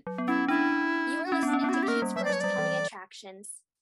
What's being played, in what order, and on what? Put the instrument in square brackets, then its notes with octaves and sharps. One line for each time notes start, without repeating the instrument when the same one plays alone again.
[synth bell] F#3
B3
[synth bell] C#4 [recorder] E4
[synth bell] D4 [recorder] E4
[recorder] F#4
[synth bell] C#4 [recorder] E4
[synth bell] B3
[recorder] D4
[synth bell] C#4
[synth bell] B3 [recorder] D4
[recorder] F#4
[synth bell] C#4 [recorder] E4
[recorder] G4
[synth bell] A#3 [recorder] A#4
[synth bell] G3
[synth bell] F#3 [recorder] E5
[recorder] D5
[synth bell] F#3 [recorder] C#5
[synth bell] G3 [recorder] D5
[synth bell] E3